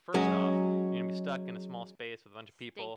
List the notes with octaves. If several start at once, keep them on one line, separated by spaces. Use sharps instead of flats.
F#3 G#3 C#4 F#4